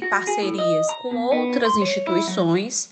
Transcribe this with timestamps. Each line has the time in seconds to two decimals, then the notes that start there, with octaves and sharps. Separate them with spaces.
0.02 F#4
0.27 G#4
0.42 A2
0.58 D#5
0.89 A#5
1.11 B2
1.32 B3
1.65 C6
1.82 C#5
2.07 E4
2.28 F#3